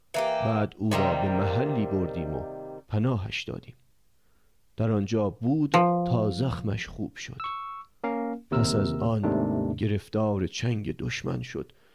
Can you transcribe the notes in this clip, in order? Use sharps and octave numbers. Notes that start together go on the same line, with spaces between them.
E3 A#3 G4
C3 D#3 G3 A#3
F3
C#6 E6
A#3 C#4 A#4 F5
D#2 C3 A#4 E6
D#2 G#2 C3 D#3 A3 D4